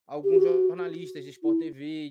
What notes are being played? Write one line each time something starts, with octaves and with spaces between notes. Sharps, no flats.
G4
F#4
E4